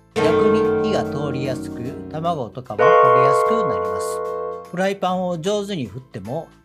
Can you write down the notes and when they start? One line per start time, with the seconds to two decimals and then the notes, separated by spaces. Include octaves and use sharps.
0.16 F#2 D#3 A3
2.79 A4 B4 D#5 F5 C6 C#6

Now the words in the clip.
逆に火が通りやすく卵とかも焦げやすくなります。フライパンを上手に振っても